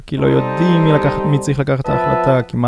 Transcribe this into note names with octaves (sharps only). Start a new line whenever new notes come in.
G3 C4 D#4 G4 A4
F3 B3 B4 E5 A5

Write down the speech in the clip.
כי לא יודעים מי, לקח, מי צריך לקחת את ההחלטה, כי מה